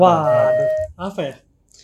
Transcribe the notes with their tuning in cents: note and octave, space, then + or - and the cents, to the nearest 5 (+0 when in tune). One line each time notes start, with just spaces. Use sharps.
D#5 +5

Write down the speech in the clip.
waduh apa ya